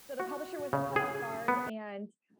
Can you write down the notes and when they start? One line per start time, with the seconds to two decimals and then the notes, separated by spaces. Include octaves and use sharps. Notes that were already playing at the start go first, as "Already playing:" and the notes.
0.20 F#4
0.73 C#3
0.96 G#4
1.48 B3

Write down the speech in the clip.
so the publisher wasn't caught off guard, and